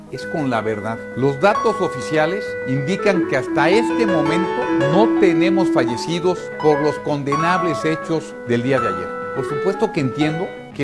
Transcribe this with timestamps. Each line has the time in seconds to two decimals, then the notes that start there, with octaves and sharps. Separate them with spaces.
0.11 B4
1.50 C#5
1.55 B4 C#6
2.99 A4
3.14 E4
3.23 F#4
3.47 E4
3.72 A5
3.90 B4
4.08 C#5
4.26 A4
4.44 F#4 A4
4.62 B4
4.67 E4
4.80 F#4 C#5
4.92 E4
5.16 F#5
5.88 F#4 A5
6.12 A4
6.36 B4
6.60 B4 B5
6.71 C#5
6.82 B4
7.32 F#5 C#6
7.40 E6
7.47 C#6
7.57 E5
7.81 C#5
8.05 B4
8.77 E6
9.37 F#4
9.49 A4
9.73 C#4
9.97 A4
10.21 B4 F#5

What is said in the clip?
es con la verdad. Los datos oficiales indican que hasta este momento no tenemos fallecidos por los condenables hechos del día de ayer. Por supuesto que entiendo que